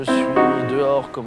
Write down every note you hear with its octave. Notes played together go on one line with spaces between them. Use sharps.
C4 E4
D#4 F#4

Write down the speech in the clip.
suis dehors, comme